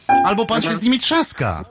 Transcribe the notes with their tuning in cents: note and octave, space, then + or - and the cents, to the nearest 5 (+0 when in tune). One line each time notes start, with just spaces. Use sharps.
G5 +30